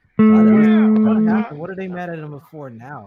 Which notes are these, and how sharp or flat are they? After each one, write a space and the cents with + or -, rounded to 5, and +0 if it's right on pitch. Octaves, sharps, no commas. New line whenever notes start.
A3 -25